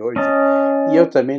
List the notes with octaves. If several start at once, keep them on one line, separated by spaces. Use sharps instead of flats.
C#4 D#5 A5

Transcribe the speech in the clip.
hoje e eu também